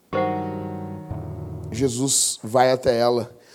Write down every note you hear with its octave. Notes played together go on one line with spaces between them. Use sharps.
G2 D#3 F#3 F#4 G4 C5 F#5
F2 A2 D3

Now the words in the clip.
Jesus vai até ela